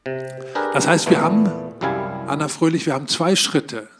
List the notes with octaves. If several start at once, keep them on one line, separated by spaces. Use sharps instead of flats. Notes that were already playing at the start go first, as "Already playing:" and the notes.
C3
D4 G4 G#4 A#4 B4
E2 A#2 E3 A3 B3
C2 F#2 G3 E4 F5 G#5